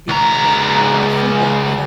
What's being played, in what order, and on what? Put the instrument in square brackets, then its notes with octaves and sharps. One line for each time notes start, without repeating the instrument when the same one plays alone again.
[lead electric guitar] C#2 A#5